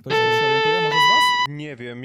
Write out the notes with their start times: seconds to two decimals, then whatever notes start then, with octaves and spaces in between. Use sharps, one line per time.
0.10 A4
0.94 B5